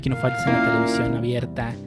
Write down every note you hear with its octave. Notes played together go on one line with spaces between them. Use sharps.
A#2 F5
A#2 A#3 C#4 E4 A#4